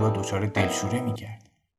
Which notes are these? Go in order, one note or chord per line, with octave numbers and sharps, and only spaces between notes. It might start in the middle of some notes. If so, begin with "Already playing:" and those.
Already playing: E3 G3 D#4 A4
D#3 F#3 B3 E4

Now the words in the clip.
را دچار دلشوره می‌کرد.